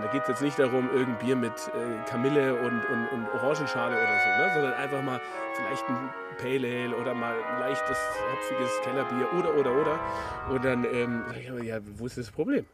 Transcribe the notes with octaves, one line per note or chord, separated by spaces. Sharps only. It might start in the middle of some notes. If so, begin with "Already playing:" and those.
Already playing: D4 G4 B4 D#5
D#4 G4 B4 D5 F5
D#4 F#4 A#4 D#5
D#4 G#4 C#5 E5
B3 D4 F4 G#4
C4 D#4 G#4 C5 F5
F#4 B4 D5 F#5
F#4 A4 D5
E4 G4 A#4 C#5
C#4 F#4 A#4
B3 D4 F4 A#4
D4 G4 B4 D#5
D#4 G#4 C5
A3 C4 F4 G#4
G3 B3 E4 A4 C5
A#3 D#4 F#4 A#4 D#5
A#3 D#4 F#4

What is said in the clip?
Da geht es jetzt nicht darum, irgendein Bier mit äh, Kamille und, und, und Orangenschale oder so, ne? sondern einfach mal vielleicht ein Pale Ale oder mal leichtes, hopfiges Kellerbier oder, oder, oder. Und dann ähm, sage ich immer, ja, wo ist das Problem?